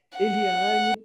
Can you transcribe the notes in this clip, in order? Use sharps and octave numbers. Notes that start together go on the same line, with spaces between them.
F#5